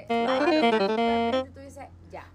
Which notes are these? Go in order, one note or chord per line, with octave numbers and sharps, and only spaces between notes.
A#3
C4
D4
F4
D#4
A#3
A3
G3
A3
A#3
C4